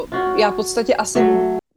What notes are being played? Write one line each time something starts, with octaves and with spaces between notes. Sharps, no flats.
F4 F#4 C#5
F#3 A3